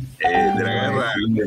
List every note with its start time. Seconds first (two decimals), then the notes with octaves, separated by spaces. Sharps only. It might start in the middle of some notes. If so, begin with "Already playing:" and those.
0.24 F#5
0.35 G3 G5
0.54 A2
0.73 G3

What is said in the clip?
eh, de la guerra,